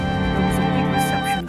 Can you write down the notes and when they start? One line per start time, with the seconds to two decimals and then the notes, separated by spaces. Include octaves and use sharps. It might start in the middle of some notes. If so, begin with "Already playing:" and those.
Already playing: F#2 D3 A3 C4 G5
0.92 G5